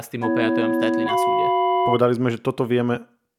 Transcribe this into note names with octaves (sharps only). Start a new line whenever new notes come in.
B3 E4 C#5
F#4 F5 B5